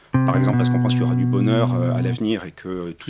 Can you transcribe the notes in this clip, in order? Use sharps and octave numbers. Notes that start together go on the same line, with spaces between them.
C3
C3
B2